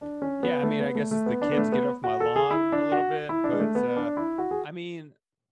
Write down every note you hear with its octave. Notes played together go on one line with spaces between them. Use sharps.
D4
C#4
B3
A3
B3
A3
A3
B3
D4
B3
A3
B3
F#4
A4
G#4
E4
D4
F#4
E4
D4
G#3
A3
B3
D4
E4
F#4
G#4